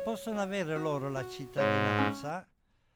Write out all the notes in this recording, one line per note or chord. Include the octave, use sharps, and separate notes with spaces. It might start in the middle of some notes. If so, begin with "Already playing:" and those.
Already playing: C#5
F#4
F#4
F#4
G#2 C#5
C#4